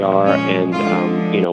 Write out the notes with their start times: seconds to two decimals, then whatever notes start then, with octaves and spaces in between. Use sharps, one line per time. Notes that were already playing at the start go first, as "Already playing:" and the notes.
Already playing: A#2 F3 G#3
0.25 C#4
0.71 D3 F3 G#3 F4